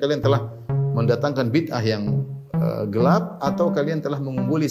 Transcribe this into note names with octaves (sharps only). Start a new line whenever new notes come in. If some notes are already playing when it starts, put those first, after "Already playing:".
A#2
C#3
C#3
E3
F3
G3
G3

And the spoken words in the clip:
kalian telah mendatangkan bid'ah yang uh, gelap atau kalian telah mengungguli